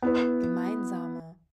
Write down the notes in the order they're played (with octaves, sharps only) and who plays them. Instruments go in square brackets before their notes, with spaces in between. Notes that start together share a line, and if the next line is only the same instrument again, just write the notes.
[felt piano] B3 E4 B4